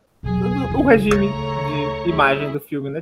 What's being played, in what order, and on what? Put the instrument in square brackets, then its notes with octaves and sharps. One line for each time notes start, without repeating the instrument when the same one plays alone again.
[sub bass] E2 [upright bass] B2 F#3 [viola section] G#4
[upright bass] F1 E4 [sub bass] C#3
[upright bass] D2 [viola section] A3 C#5 A#5
[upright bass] G3 [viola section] E4 G#4